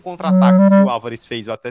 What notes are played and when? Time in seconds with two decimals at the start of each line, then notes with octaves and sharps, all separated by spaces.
0.21 F#3
0.58 G3
0.70 G3